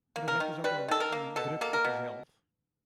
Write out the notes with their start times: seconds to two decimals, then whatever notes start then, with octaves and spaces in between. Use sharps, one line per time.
0.16 A#3
0.28 A#4
0.40 D#3
0.64 G3 B4
0.88 D#3 A4
1.00 A#4
1.12 A#3
1.36 B2 A4
1.61 A#3 A4
1.73 A#4
1.85 B2